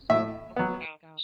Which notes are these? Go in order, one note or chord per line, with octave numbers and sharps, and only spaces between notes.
A2 E5
F#3 B3